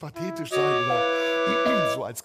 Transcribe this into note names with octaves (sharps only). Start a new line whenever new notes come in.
E4
F#4 C#5 D#5 D6
E4 B4 F5
D#5